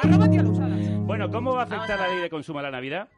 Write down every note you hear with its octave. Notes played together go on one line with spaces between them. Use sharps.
G#2 F3 D#4
B5 G6